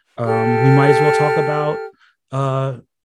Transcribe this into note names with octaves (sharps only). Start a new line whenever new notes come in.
G4 A4 F6